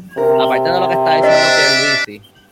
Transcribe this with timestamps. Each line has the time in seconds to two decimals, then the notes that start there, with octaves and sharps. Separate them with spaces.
0.18 C3 A#4
1.23 D4 D#5 E5